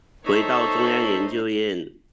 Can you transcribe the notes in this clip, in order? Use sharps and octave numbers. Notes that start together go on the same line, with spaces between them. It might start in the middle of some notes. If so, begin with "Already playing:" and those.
D#4 A4 C5 C#5 E5 C#6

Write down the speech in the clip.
回到中央研究院，